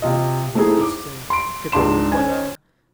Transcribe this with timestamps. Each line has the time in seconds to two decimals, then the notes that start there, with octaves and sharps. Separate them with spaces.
0.02 C3 F4 D#5
0.55 A3 C4 D#4 E4 G#4
0.81 D6
1.30 C6 D7
1.72 C#2 G#2 D4 C6 E7
2.12 C#4 C5 G#5